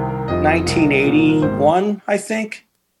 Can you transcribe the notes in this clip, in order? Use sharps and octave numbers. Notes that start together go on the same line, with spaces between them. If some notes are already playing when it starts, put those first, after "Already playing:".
Already playing: C2 C3 D#3
A#4
F1 F2 F3 D#5
C2 C3 D#3
C2 A#2 F3
A#4
A#4
G#1 G#2 D#3 C5